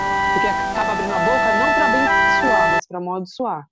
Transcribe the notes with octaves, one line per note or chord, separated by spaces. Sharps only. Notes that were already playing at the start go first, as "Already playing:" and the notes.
Already playing: G3 D4 G4 G5 B5
G3 B3 E4 G4
E5 A5
E5 A5
G3 E4 G4
G5 B5
E5 A5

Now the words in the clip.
Porque acaba abrindo a boca não para abençoar, mas para amaldiçoar.